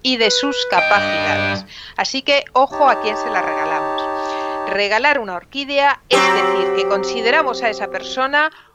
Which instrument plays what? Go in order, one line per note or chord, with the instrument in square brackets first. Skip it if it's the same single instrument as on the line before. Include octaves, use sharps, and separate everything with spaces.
[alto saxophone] B4
[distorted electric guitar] G2 G5 [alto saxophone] D#5
[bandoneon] D#4 G4 C#5 A5
[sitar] F#3 C4 G4